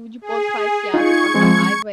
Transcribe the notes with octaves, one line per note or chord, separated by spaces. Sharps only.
G#4
D#4 F4 C#6 G#6 C#7
F3 G#3 C4